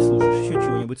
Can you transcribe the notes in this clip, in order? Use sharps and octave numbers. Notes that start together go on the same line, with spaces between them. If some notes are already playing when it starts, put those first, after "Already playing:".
Already playing: A#1 A#2 F3 A#3
A#4
G4